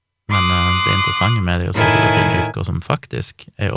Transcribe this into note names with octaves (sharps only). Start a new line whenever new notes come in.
C6 D6 D#6 F#6
A2 D#3 E4 G#5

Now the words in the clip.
men eh, det interessante med det er jo å finne ut hva som faktisk er